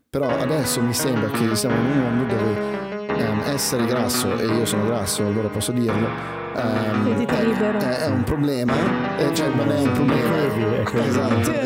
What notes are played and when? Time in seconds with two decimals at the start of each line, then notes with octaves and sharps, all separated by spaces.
0.23 B4
0.29 D#2 C#3 E3 C#4 C#5
0.64 B3 B4
0.99 D#3 D#4
1.16 C#3 C#4
1.34 A#2 A#3
1.51 G#3
1.69 C#2 C#3 E3
2.29 G3
2.39 G#3
2.56 G#3
2.74 G3
2.92 G#3
3.09 D#2 C#3 E3 G#3
3.44 G#3
3.79 A#2 A#3
3.96 B2 B3
4.13 B2 B3
4.31 A#2 A#3
4.49 G2 D#3 G#3
4.73 G3
4.84 G#3
5.18 G#3
5.88 C#2 A#2 C#3 E3 A#3
6.58 B2 B3
6.76 A#2 A#3
6.94 B2 B3
7.11 C#3 C#4
7.29 D#2 B2 D#3 B3
8.68 D#2 A#2 C#3 E3 A#3
8.86 B2 B3
9.04 G3 G4
9.21 E3 E4
9.39 D#3 D#4
9.62 C#3 C#4
9.85 B2 B3
10.08 D#2 A#2 D#3 A#3
10.26 G3
10.44 G#3
10.61 G#3
10.79 G#3
10.96 A#2 A#3
11.14 B2 B3
11.31 A#2 A#3